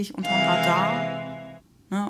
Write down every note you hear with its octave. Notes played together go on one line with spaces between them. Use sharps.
C3 E3 G#3 F5